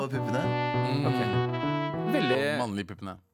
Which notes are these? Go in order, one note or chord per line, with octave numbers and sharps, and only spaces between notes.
B2 D4
B2
B2
B2 F#4
B2
E4
D3
E3 F#4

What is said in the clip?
Og puppene? Ok. Veldig Og mannlige puppene.